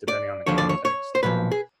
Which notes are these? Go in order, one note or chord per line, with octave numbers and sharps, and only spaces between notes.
D5
D#2 D3 F3 C#5
D5
C#5
C#5
C5
B1 A#2 F3 B4
G#4